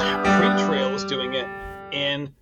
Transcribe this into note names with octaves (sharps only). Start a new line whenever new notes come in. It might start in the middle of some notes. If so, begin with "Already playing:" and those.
Already playing: G3 B3 D4 G4 B4 E5
G3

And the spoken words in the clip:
Freetrail is doing it in